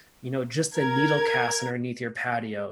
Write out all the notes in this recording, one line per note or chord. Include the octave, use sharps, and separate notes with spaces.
A#4 G#6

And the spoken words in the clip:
you know just the needle cast underneath your patio.